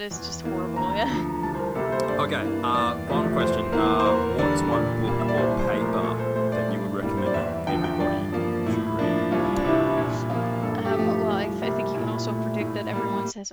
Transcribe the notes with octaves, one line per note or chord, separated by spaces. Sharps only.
E2
E3 A#3
D2 A#5
D3 F3
C2 A5
C5
A#4
C3 G3 A#3 A4
C5
C5
G2 D5
E3 A#3
E2 D5
C3 F3 A3
E2 C5
E3 A#3 A#4
C5
E2 A#4
D3 G3 D5
A#2 D5
G3 A#3
E5
D5
C2 C5
C5
A#2 F3 A3
A#4
A#2 A4
C5
A3 C5
D5
G2
E3 G3 A#3
C5
D5
E2 E5
D3 F3 G5
G5
G2 D5
F3 A#3
A2 E4
F3 A#3 D4
C2 F4
E4
D4
C3 E3 E4
A#2 E4
F3 A#3 F4
G2 A4
G4
F3 A3 G4
F4
C2
C3 G3 A#3
A#2 E4
A3
A2
G3 A#3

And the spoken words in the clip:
is just horrible. Yeah. Okay. Uh, final question. Uh, what's one book or paper that you would recommend that everybody should read? Um, well, I, th- I, think you can also predict that everyone says,